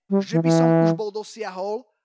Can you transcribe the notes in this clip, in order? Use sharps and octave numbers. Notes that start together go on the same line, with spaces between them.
G3
E3
E3